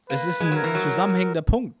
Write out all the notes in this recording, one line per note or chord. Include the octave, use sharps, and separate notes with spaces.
A#3 B4
G#3
F#3 A#4
E3
F#3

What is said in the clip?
Es ist ein zusammenhängender Punkt.